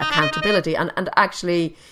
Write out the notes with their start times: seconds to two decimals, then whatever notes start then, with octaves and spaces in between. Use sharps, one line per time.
0.01 D#4
0.11 D4
0.21 D#5
0.32 D#4
0.42 D#5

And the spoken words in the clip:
accountability and, and actually,